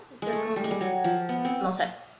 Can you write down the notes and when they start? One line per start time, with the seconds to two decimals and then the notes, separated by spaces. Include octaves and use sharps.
0.22 G#3
0.33 A3
0.56 G3
0.64 G#3
0.71 G3
0.81 F#3
1.04 F3
1.29 B3
1.45 C4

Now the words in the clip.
sí es como, no sé.